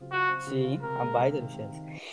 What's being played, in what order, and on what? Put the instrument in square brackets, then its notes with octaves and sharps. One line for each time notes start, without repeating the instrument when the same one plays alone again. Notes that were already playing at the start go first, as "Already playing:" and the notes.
Already playing: [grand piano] C#3 F#3 C4 F4
[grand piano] F4 [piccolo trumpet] F#4
[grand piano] C4
C#3
F4
[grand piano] C3 [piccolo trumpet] A#4
[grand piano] G#3
C3
D#3
C3
D#3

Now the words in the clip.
Sim, a baita defesa.